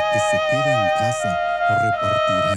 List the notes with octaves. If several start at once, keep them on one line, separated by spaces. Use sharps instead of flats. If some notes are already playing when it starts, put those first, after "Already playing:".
Already playing: D#5 G#5
G5
F5
F5
D#5 E5